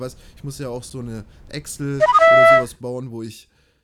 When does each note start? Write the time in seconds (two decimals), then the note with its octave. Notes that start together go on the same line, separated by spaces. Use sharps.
2.01 D#5
2.07 B5
2.14 D#6
2.20 E5